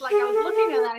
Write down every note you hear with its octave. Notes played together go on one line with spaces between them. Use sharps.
G#4
A4
A4